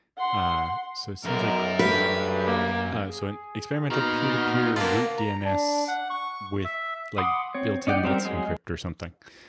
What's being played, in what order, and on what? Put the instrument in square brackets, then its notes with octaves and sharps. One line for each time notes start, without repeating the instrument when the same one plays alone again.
[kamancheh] F#5 C6
[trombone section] B1 [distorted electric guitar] F#2 [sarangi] A#4
[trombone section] G2 A3 [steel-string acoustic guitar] B4
[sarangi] A#3
[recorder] G#4
[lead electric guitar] A#2 [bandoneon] B3 D#4 F#4 [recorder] F6
[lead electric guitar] D3 B3 [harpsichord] A#3 F4 [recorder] A5
[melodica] A#5
D4
F#5
C#6
E5
[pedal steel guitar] F#5 B5 C6 D6 D#6
C4 C#5
C#4 D#4 D5 F#5 G5
G3 C4 G4 A#4
F#3 G#3 G#4